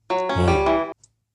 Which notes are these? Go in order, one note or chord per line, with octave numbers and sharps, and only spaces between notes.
F#3
C#4
G3
E3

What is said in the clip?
うん。